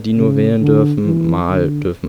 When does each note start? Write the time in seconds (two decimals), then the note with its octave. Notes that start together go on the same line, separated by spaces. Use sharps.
0.17 C#3
0.62 D3
1.05 E3
1.50 D3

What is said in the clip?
die nur wählen dürfen. Mal dürfen